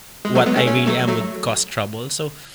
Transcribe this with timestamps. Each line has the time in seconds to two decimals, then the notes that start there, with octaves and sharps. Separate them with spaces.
0.25 G#3
0.35 F#3 A3
0.46 G#3 B3
0.56 A3 C#4
0.66 A3 C#4
0.87 F#3 A3
1.08 F#3 A3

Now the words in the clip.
what I really am would cause trouble. So,